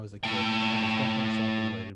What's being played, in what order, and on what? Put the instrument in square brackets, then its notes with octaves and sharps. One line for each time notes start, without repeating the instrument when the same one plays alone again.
[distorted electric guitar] A2 G5